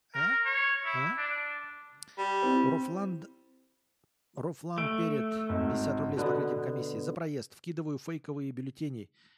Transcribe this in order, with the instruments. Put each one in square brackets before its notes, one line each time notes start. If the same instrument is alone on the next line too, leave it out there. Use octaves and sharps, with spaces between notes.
[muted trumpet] A#4
C#5
E4
D4
[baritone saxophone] G3
[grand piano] C4 E4
[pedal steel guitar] A3 [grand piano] D7
[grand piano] G#1
[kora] B2 D3 B3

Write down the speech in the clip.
А? А? Рофланд, Рофлан перед 50 рублей с покрытием комиссии. За проезд вкидываю фейковые бюллетени.